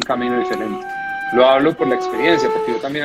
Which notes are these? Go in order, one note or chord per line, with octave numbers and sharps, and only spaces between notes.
F#4
G5
F#4
A4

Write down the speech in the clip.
camino diferente. Lo hablo por la experiencia, porque yo también